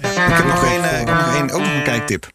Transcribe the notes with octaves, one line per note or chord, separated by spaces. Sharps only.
G3
F3
E3
F3
E3
D3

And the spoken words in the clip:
ja. Ik heb, nog één, eh, ik heb nog één, ook nog een kijktip.